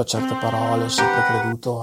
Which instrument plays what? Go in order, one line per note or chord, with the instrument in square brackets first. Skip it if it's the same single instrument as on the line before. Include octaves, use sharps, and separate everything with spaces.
[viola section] C4
[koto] G4 [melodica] B4 F#5 [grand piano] A#5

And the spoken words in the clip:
a certe parole, ho sempre creduto